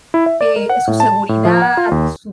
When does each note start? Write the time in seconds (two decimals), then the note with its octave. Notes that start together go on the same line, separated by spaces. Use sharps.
0.14 E4
0.26 E5
0.41 D5
0.56 A#4
0.69 F#5
0.87 A2
1.00 A5
1.29 A2
1.45 F3
1.62 F#5
1.77 F4
1.91 D#2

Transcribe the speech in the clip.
eh, su seguridad, su